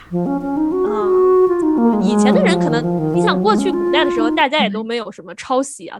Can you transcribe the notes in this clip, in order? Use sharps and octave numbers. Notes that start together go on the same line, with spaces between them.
F3
C#4
C#4
D#4
F#4
G#4
F#4
F4
D#4
A#3
G#3
F#3
G#3
F3
F#3
F3
D#3
F3
D#3
F3
F#3
G#3
C#4
F4
D#4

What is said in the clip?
啊不，以前的人可能，你想过去古代的时候，大家也都没有什么抄袭啊。